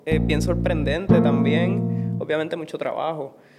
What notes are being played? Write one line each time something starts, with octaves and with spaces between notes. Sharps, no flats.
A#1
A#2 F3 A3 A#3